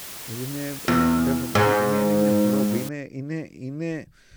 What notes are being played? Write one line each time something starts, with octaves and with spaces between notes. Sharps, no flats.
E2
G#2